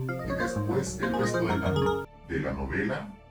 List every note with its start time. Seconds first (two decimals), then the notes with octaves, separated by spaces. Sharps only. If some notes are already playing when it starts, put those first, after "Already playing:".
Already playing: C3
0.09 F3 F5
0.19 D#5
0.24 A#1
0.30 C#5
0.40 A#3 C5
0.56 G#2
0.71 F#3
0.87 C2
1.03 A#3 C5
1.14 G#4
1.19 A#2 D#5
1.34 F3 C5
1.49 F#2 A#4
1.66 F#2 A#4
1.76 G#4
1.82 C#3 A#4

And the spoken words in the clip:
Y después el resto de la, de la novela